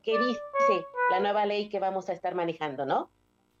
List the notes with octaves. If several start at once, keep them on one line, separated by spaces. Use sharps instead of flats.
D5
C#5
B4